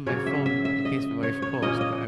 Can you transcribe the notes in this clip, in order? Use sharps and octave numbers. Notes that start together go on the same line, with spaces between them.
C#3 F#3 A#3 C#5
E5
E5
E5
D#5
C#5
C#5
A#2 A#3 C#4 D#5
D#5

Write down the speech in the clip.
my phone in case my wife calls, but I